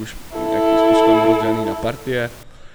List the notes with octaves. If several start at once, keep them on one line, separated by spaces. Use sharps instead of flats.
E4 A4